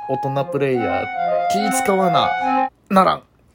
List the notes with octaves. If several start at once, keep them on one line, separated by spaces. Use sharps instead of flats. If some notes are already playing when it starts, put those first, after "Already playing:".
Already playing: G#5
F3
C4 F#5
F3 F5
D#5
F5
C4 F#5
F3 F5
G#5
F#5
C4 G#5